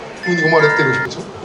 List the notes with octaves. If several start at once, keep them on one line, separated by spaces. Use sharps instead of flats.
A6 C7
A#5 B5 F6 G#6 A#6 C7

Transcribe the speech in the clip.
風に思われてるんでしょ？